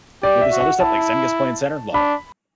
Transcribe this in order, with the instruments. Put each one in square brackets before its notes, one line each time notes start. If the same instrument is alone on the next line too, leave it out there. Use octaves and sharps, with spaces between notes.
[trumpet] G4 [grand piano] D5
[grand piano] E5
[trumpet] F#4
[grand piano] F#5
[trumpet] E4 [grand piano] A5
[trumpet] D4 [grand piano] B5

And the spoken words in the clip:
with this other stuff, like Zemgus playing center, love it,